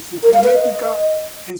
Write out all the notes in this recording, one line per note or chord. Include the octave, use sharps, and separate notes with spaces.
A#4
F5
B4
D#5